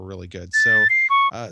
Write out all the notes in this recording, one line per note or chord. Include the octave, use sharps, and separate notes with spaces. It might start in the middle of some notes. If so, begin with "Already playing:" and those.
A6
C7
C#6